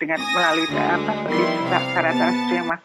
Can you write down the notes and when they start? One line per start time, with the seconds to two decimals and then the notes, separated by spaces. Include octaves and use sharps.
0.17 G#5 D#6 A#6
0.69 D2 D3 G#3
1.27 D#3 F3 G3 B3 E4 C6
1.61 C3 F5
2.09 B3 A5 A6